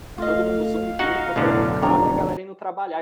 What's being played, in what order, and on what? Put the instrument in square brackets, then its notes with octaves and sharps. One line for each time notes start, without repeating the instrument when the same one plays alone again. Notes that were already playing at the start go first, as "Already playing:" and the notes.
[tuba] A3 [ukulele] F4 D#5 [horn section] F5
[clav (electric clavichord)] D#4 F#4 F#5
[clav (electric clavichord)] B1 F#2 D3 [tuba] A2
[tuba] F1 [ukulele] D4 C#5 A#5